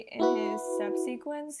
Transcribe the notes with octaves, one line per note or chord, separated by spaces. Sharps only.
E4 F#4 B4